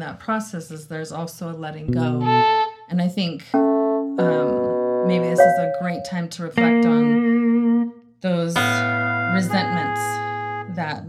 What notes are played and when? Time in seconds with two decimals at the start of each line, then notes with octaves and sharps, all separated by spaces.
1.88 B2
2.23 A4
3.54 A3 C#4
4.18 B2
5.38 C#5 F5
6.58 A#3
8.56 A2 B3 F5
9.50 G#4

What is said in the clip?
that process is there's also a letting go. And I think um, maybe this is a great time to reflect on those resentments that